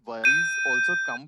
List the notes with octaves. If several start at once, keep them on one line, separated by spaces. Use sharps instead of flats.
G6 D#7